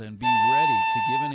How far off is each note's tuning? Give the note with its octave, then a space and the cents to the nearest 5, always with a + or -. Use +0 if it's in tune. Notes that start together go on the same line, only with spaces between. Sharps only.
A5 +15